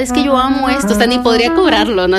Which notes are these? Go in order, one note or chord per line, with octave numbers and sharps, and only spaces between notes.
B3
B3
C4
C4
C#4
G3
G#3
B3
B3
E4
D#4
D#4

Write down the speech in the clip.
es que yo amo esto, o sea, ni podría cobrarlo ¿no?